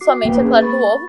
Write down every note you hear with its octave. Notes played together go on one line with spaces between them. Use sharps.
F#4 D6 C7
A#3 B4 F5 G5
C#4 G#4 B4
B5 C#6 A6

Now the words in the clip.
somente a clara do ovo,